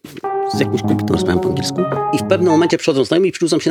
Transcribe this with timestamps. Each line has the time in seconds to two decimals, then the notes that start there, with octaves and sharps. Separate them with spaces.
0.24 G4
0.54 G#2
0.84 G#2
1.14 F#3
1.36 F#3
1.53 C#3
1.78 D#5
1.96 G#4
2.20 G#2
2.50 A5